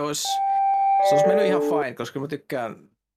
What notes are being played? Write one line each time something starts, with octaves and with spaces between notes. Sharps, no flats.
G5
G5
G5
D5
A4
D4